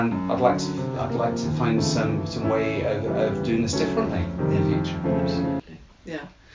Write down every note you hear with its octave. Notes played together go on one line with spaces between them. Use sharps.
F#2
D3 F#3
C3
F3 A#3
D#2
C#3 F3 A3 C4
E3
A3 C#4 E4
C#3
E3 G3 B3
D2
D3 F#3 A3 C#4
F2
C3 D#3 G3
F2
C#3 F3 A3 C4
C#3